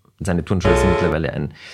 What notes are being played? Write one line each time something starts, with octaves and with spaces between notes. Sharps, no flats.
B1 G#3 A3 C#4 F4 A4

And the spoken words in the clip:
Seine Turnschuhe sind mittlerweile ein,